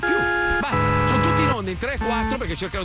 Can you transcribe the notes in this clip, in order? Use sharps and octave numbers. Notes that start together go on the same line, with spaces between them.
F4 G#4
D2 G#2 B4 E6
A3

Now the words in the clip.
più. Basta, sono tutti in onda in 3-4 perché cercano